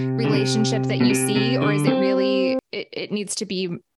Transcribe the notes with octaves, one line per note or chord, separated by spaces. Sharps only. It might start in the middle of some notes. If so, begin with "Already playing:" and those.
Already playing: C3
D3
C3
B2
C3
C3
D3
C4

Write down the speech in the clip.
relationship that you see, or is it really, it, it needs to be